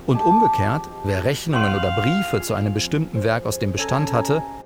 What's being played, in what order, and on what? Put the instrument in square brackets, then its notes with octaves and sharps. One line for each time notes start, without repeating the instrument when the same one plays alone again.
[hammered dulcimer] G4 A5
[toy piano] C#4 C6 [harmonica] F5
[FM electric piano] C#4 A4 G#5 A#5